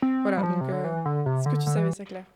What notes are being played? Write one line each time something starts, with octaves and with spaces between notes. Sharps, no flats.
C4
G3
F3
C3
D3
E3
D3
C3
D3
D3
E3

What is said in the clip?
voilà donc euh, est-ce que tu savais ça Claire?